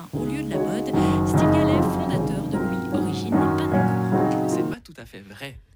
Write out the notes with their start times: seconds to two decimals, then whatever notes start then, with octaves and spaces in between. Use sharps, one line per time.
0.13 C#2 C#3 G#3 D#4 G#4
0.53 C#3 G#3 D#4 F#4 C#5
0.93 F#1 F#2 D#3 F#3
1.34 F#1 F2 C#3 G#3 D#4
1.72 F2 C#3 F#3 C4 F4
2.12 F1 D#2 C#3 G#3 C#4
2.53 G#2 F#3 C4 F4 A#4
2.92 G#2 F#3 C#4 G#4
3.32 F#2 D#3 F#3 C#4
3.71 A#2 F#3 C#4
4.12 C#3 F#3 C4 D#4 F#4
4.52 D#3 A#3 F4